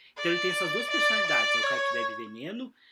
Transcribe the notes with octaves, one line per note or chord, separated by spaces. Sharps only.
D5
D5
D5
C#5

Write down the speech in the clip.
Então ele tem essas duas personalidades. É o cara que bebe veneno